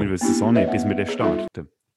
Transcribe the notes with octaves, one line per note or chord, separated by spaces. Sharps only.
A#3 B3 D4 E4 G4
B4 C#5 D#5 E5
B3 F#5
G#4
G3 D#4 F4 A4 E5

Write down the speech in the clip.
Wir wissen es auch nicht, bis wir dann starten.